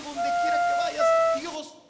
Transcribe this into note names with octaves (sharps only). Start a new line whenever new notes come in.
F5
E5